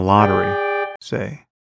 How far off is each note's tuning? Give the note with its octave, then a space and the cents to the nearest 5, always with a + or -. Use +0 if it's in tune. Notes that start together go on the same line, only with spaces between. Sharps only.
G#4 -40 D5 +0 G5 +0